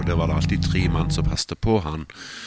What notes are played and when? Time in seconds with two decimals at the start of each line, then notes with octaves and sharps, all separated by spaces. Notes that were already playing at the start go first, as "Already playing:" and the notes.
Already playing: G1 F2 D#3
0.78 G1 F2 D#3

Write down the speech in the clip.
og Der var det alltid tre mann som passet på han.